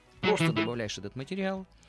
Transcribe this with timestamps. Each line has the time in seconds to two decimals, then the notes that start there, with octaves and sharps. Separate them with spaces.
0.24 F#3
0.40 E3
0.56 E3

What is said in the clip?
Просто добавляешь этот материал,